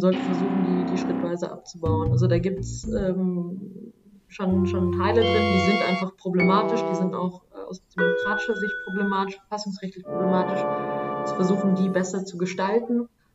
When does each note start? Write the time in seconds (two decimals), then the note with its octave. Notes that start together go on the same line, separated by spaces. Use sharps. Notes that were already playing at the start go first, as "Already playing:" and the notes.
0.13 G2 C3
1.86 G2 A#3
2.06 B2 F#3
2.38 F3
2.57 A#1
2.83 F#1 A3
2.98 D#3
4.51 F#2 F4
5.21 B4 F5 C#6 G7
6.40 E3 G3 C#7
7.98 F4 G#4 B4 F#6
10.07 C#2 D3 F3 A3 D5